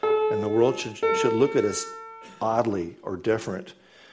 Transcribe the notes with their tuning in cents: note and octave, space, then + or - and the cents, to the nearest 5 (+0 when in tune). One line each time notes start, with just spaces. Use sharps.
A4 -35
A4 +40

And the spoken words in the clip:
and the world should, should look at us oddly or different.